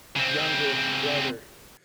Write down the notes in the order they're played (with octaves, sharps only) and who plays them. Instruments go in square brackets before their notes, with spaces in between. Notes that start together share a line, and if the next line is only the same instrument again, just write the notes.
[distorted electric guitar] C#3 C4